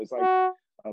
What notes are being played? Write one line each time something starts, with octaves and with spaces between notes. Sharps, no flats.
F#4